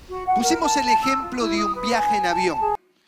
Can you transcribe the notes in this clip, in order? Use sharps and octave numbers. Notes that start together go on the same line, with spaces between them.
F#4
F#5
A#4
A5
E6
F4
E4
D#6
B4
G#5
A5
G#4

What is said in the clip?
Pusimos el ejemplo de un viaje en avión.